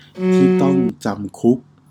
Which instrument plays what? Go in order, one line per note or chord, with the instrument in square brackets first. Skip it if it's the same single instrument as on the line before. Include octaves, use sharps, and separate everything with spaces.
[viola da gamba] F#3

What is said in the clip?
ที่ต้องจำคุก